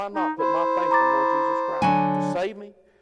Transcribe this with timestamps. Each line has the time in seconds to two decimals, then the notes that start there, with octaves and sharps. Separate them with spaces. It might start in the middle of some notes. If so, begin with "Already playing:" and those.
0.15 D#4
0.39 E4 C5
0.91 A#5 D6 A6
1.82 D3 F#3 G#5